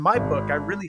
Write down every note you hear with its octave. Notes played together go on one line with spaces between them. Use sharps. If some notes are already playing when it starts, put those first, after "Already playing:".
G#1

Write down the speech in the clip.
my book, I really